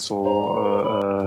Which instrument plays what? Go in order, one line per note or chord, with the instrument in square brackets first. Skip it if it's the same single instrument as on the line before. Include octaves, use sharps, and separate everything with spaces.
[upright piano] C5 [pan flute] A#5
[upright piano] D5
B4
A#4
C5
[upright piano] C#5 [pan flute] B5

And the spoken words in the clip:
so äh,